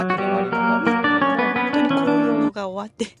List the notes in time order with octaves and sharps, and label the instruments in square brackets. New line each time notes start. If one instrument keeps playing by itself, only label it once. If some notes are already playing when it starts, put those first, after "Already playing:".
Already playing: [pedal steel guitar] F#3
F#4
G3 B3 G4
F#3 A#3 A#4
F#3 A#3 A#4
D4 D5
F#3 C#4 C#5
B3 B4
B3 C#4 B4
D4
E3 C#4
D4
A#3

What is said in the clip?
秋の終わりの方、ね。うん。もう本当に紅葉が終わって